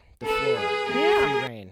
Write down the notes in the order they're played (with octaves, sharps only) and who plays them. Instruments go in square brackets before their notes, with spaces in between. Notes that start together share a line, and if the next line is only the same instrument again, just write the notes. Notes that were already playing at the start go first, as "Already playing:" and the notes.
[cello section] A4 [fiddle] B4
[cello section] G#4
[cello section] G#4 [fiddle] A#4